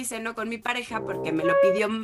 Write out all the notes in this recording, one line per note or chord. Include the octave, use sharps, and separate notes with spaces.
C2
C#5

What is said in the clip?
y ceno con mi pareja porque me lo pidió